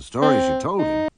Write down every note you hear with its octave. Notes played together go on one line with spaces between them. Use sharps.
C4
D#4